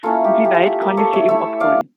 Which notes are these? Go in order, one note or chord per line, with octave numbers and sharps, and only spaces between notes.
A#3 C#4 E4 F4 A4
G4
G4
F4
G4 A#4
A4 C#5
C#5 E5
A3 E4 C#5 E5
D5 F5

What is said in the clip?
Und wie weit kann ich sie eben abholen?